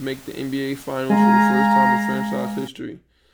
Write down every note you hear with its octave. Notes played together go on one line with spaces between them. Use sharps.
G#3 F5 G#5 A#5